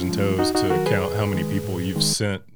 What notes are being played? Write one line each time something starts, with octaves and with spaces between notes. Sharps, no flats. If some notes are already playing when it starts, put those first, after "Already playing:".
Already playing: C#4 F4
F3 G#3
D#2 D#4 F#4
D#4 F#4
D#3 F#3 F#4 A#4
G#4 B4
F2
D#3 G#3
G#2
D#3 G#3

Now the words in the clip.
and toes to count how many people you've sent